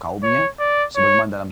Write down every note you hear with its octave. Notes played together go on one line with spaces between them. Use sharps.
C#5
D5
C#5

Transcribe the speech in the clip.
kaumnya sebagaimana dalam